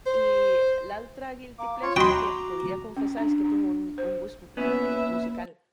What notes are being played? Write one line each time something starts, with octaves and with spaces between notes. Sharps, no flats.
C5
A#3 D6
F4 C#5
F#4 D#5 G5 B5 C6
A#5 D6
C#4
D4
D4
C5
A#3 B3 C#4 E4 B4 E5